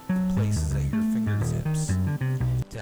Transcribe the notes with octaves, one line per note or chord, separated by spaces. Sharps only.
F#3
G#2
D#2
C#2
A3
G#2
D#1
D#3
F#2
D3
C3
B1